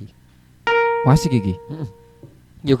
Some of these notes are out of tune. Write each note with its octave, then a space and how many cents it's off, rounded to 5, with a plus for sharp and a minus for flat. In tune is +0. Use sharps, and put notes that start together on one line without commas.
A#4 +0